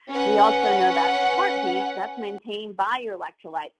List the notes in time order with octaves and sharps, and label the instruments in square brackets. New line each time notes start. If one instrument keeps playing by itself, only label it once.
[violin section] C#4 B4 F#5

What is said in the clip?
We also know that heartbeat, that's maintained by your electrolytes.